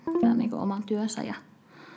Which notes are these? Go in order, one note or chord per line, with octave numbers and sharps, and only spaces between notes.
E4
F4
A#3